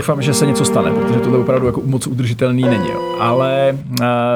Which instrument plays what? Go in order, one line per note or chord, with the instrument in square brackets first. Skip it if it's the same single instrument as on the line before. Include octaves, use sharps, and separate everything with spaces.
[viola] G3 A#3
[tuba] F3 [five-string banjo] B3 C#5 [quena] B5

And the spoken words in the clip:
doufám, že se něco stane, protože tohle opravdu jako moc udržitelný není. Jo. Ale uh,